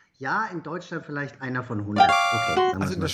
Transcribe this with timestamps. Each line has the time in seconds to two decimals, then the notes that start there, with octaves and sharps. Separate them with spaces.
1.96 D5 F5 G5
2.09 C#5 F5 D6
2.56 F#4 C6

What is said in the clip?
ja, in Deutschland vielleicht einer von 100. Okay, sagen Also in der so.